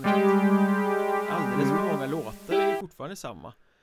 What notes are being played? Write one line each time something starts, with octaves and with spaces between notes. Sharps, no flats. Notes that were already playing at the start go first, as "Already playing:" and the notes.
G3 G#3 G4
E4 G4